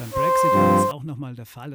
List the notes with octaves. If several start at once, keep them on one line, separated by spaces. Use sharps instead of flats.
C5
G2 F3 C4